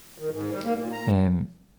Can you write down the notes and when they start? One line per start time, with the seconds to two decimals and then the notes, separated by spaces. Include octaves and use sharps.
0.18 D#3
0.31 G#2
0.51 G3
0.65 A#3
0.79 A#2
0.92 A#5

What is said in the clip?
Um,